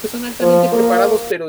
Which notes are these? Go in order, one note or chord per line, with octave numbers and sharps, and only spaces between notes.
F3
A#3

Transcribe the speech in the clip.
que son altamente preparados pero